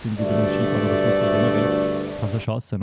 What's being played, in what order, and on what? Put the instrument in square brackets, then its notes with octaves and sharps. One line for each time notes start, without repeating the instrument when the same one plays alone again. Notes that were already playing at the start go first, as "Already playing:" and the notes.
[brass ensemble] D2 G2 A3 D5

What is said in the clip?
sind wie bei uns Skifahren oder Fußball generell, kann es eine Chance sein.